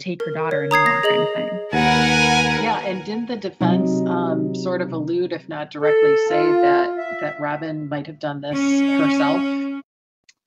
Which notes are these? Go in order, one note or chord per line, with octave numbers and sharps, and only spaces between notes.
A#4
C#5
A#5 D#6 G#6 C7
A#6
G#4 D#5 F#7
D#2 A#4 B4 F#5 G#5
C3 F#3 D#4
A4
F4
E5
C#4